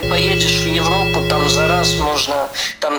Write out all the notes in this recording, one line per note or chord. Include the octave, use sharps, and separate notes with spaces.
C2 A#2 E3 F4 G#4 C#5